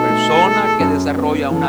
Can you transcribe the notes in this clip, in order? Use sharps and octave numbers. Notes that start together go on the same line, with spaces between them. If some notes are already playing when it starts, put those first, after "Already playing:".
Already playing: B2 D#4 A4
A3
G#4
F#2
B3
E3 A4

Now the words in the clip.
persona que desarrolla una